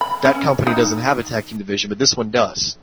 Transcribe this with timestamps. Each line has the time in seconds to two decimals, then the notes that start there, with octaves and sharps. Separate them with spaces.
0.01 B5
0.25 C#4
0.67 D#4